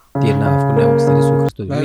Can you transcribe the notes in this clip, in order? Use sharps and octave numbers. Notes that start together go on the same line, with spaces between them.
C#3
C#3
A#3
C#3